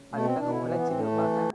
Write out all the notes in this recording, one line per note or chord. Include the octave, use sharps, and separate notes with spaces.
B2 A3
C4
B2 D4
E4
E3
B3
A2 C4
A3
E3